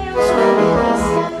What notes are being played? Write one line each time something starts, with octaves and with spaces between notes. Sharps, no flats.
G#3 B3
G3 A#3
E3 G#3
G3 A#3
E3 G#3